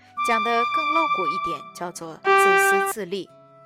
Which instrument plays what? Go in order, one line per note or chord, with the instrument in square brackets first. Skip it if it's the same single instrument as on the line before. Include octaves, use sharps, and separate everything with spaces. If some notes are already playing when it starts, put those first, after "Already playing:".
[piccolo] D6
[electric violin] G4 [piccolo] G6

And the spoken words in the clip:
讲的更露骨一点，叫做自私自利。